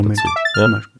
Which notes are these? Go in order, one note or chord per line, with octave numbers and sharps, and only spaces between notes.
A5
D6
E5
A6
F6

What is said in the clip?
Überraschungsmomente. dazu. Ja.